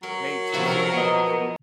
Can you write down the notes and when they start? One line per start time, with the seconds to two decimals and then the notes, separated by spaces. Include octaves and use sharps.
0.03 F#3 A#4
0.54 C3 F3 E4 F#4 E5
0.66 A#4
0.94 B3 D#5